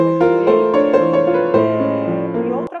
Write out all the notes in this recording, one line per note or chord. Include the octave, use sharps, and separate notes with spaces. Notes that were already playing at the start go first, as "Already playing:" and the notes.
Already playing: E3 C5
F4 A#4
A3 C5
D4 C#5
C5
E3
C#5
F4
B4
A2 C5
C#4
F3
A#3